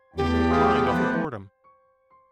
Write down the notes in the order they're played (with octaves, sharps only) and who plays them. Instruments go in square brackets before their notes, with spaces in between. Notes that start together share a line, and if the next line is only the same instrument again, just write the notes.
[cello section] E2 A3 B3 [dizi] G4
[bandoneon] F4 G#4
[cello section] F3 A3 B3 [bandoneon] B4 C5